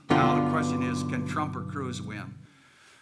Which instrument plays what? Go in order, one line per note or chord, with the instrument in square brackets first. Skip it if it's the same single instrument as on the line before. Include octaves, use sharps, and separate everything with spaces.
[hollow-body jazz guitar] B1 G2 D3 B3 F4 G5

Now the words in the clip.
now the question is, can Trump or Cruz win?